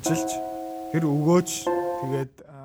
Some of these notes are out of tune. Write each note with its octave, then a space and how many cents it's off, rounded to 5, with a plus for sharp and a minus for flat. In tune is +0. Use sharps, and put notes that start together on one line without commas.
E4 -25 C5 +25 F#5 +0
F4 +0 C5 +0 A5 +0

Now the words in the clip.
ажиллаж тэр өгөөч тэгээд